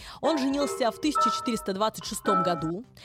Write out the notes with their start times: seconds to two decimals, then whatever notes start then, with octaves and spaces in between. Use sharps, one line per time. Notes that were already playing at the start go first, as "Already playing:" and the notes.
0.24 F#4 D5 E5 G#5 A#5 C6
0.61 G4 A#4 G5 C6
1.15 D#5 A#5 D#6 E6
2.01 C6
2.25 C#4 D4 C#5 E5 G#5 E6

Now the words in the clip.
Он женился в 1426 году.